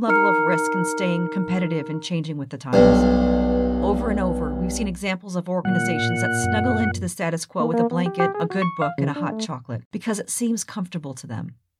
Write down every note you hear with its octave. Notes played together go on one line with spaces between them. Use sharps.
D#4 A#4 A#5 F6 C#7
B1 G2
A#2 D#3 F#3 G3 F#5
A2
F#2
A#3
A#3
B3
G4
G4
G#4
F#4
C#6
F5
C#3
D4
A3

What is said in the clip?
level of risk and staying competitive and changing with the times. Over and over, we've seen examples of organizations that snuggle into the status quo with a blanket, a good book, and a hot chocolate because it seems comfortable to them.